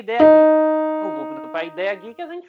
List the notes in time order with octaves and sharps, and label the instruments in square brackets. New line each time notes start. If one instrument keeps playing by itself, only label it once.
[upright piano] D#4